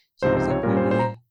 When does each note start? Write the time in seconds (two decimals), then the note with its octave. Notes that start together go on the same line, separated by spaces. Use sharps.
0.22 C#2 C3 F3 C4 D#4 C5
0.37 C5
0.50 C#5
0.63 A#2 G3 C#4 A#4
0.77 C5
0.91 C5
0.99 A#5